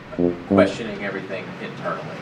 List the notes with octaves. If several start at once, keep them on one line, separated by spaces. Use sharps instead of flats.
F2
G2